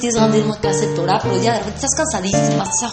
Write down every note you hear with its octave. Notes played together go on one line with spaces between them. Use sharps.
D3 G#3 A3
D3 A#4
B2 C4 A#4
D#2
D3 A3 C#4 D5 F5
A5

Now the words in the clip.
tienes ganas de a una clase de Torah, pero ya de repente estás cansadísima, estás